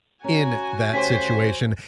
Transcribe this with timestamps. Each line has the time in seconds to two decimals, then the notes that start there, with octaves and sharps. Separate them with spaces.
0.24 C#4 F#4 G#5 A#5
0.93 D2 C#4 G4 C5 B6